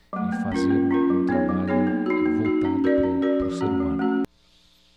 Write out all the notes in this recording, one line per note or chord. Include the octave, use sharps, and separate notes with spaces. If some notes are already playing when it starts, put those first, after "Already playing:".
F#3 A3
A#3
C#4 F4 A#4
A#3
C#4 F4 A#4
F#3
B3 D#4 G#4 C#5
F#3
B3 D#4 G#4 C#5
A#3
D#4 F#4
A#3
D#4 F#4
C#4
F#4 A#4 D5
C#4
F#4 A#4 D5
F3
A3 C#4 F#4
F3
A3 C#4 F#4